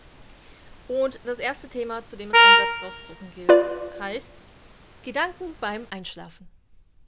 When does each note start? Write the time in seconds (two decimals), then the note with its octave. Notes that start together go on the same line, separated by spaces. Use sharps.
2.34 A#4
3.49 F4 B4 D5